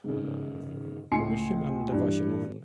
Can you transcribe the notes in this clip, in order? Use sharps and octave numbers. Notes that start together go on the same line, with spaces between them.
G#2 C#3
C#2 A2 G#5 C6 C7 C#7
G2 E3